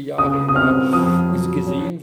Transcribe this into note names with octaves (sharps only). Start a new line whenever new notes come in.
C#3 D#6
D#6
C4 F6
F2 D#6
F#3
C#4